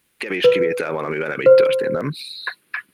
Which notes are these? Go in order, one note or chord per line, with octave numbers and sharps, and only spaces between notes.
B4
C5